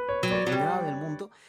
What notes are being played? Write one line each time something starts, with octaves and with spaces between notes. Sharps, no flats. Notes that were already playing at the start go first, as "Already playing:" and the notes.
Already playing: B4
C#5
F#3
D5
F#3
G3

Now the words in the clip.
por nada del mundo